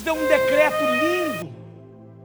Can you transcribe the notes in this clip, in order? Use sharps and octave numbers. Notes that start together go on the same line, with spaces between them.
C5
D#5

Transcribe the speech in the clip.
deu um decreto lindo